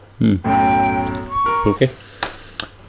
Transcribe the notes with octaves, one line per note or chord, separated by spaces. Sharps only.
B1 F#2 A2 G5
C#6
A#4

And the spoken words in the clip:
mm.. okei okay.,